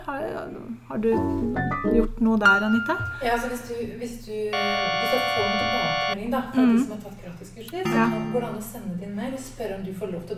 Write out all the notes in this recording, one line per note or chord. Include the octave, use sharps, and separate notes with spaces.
F#2 F#3 E4 F#4 A5
G#4
F#1 F#5 A6
D6 D#6 B6
G#3 D#4 F#4 A4 A#4
F6
D5 F5 F#5 C#6
D#3 A3 F4 G5 D7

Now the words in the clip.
Har, har du gjort noe der, Anita? Ja, altså hvis du, hvis, du, hvis du får noen tilbakemelding da, fra mm. de som har tatt gratiskurset ditt, så Ja. kan, går det an å sende din mail og spørre om du får lov til